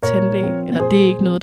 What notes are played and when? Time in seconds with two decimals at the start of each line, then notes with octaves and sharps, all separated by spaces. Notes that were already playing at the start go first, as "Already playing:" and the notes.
0.03 A#2 A#4 C#5
0.41 F3 C4 F4
0.79 A#2 G#4 C5
1.19 F3 C4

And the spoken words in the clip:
tandlæge, eller det er ikke noget,